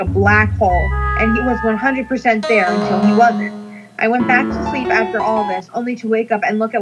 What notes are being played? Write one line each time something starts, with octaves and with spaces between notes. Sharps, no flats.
E2 G2 C#4
C2 B5
G#4
A5
D#4
G#2
C#2
G#2
A2
D1
A5
F#4
B5
G#5